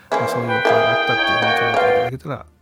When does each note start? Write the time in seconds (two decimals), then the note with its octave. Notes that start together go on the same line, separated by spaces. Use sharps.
0.12 E2 A#3 C#4 E4 C5
0.47 B4 G5
0.65 E4 G#4 A#4 E5 F5
1.17 D#4 C#5
1.42 A#3 F#4 D#5 F#5
1.74 B3 F4 C#5 F5